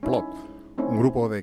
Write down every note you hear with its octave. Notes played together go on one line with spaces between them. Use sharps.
C#4 D#4 E4
A3 C4 C#4 D#4 E4